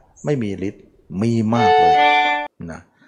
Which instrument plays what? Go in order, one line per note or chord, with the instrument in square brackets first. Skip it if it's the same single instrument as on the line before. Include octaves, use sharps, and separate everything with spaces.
[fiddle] A4 [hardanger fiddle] F#5
[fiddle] D4 D6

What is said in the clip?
ไม่มีฤทธิ์มีมากเลยนะ